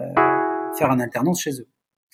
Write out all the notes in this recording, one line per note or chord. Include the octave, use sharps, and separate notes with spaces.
E4 F#4 G#4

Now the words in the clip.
faire un alternance chez eux.